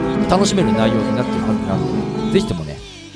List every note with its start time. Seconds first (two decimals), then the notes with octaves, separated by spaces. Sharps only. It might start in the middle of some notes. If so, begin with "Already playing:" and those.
Already playing: C2 C3 E3 E4
0.15 G#3 G#4
0.37 G#3 G#4
0.59 A3 A4
0.74 C#5
0.82 C4 C5
1.04 C4 C5
1.26 A3 A4
1.47 G#3 G#4
1.70 C2 C3 D#3 F#3 F#4
1.92 G#3 G#4
2.14 A3 A4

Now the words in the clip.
楽しめる内容になってるはずなんでね。ぜひともね